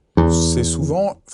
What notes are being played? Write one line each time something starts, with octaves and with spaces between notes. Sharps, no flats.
E2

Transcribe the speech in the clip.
c'est souvent,